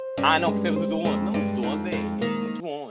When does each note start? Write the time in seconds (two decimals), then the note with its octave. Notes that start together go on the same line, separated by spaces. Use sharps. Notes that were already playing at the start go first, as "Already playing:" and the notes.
Already playing: C5
0.18 G2 C#4
0.48 G#3
0.76 C5
1.05 F2 G#3
1.34 G2 G#3
1.63 F2 D#4
1.92 F2 G#3
2.21 D#3 A#3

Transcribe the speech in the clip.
Ah, não, percebes o do 11. Não, mas o do 11 é, é muito bom.